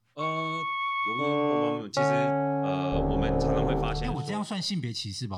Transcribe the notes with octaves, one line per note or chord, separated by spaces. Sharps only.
C#6
D3
D3 C#4
D#1 C2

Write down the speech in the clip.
呃，油烟或妈妈们，其实呃，我们常常会发现哎，说，我这样算性别歧视吧？